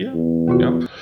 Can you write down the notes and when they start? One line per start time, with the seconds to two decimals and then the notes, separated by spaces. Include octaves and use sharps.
0.14 E2
0.48 B3 F4 F#4